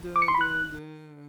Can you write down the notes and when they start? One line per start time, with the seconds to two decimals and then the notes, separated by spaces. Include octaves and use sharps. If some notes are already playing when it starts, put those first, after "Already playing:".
0.16 D6
0.22 C#7
0.28 C6
0.34 B5
0.41 F#6